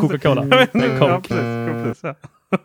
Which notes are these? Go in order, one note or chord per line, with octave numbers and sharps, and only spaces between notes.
C#3
C3
A#2